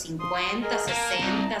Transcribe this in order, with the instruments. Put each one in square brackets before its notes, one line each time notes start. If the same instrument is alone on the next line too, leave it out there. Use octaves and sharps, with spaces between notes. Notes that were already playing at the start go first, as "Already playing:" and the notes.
[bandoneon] F3 C6 D#6
G#4 A#4 D#5
[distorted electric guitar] A#3 [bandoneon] A5 A#5
[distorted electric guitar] C2